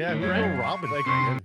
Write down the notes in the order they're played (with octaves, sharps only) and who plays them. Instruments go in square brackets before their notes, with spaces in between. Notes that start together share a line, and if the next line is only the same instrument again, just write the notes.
[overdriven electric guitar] A2
[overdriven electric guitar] F#2 [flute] C#5
[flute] F5
C#6
C#6
[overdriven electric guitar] C3 [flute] C6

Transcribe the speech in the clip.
Yeah, who go Robin? Like Frank?